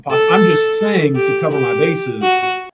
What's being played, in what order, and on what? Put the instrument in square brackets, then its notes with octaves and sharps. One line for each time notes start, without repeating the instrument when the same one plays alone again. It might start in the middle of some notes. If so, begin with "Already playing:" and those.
[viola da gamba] A4
G4
G4
F#4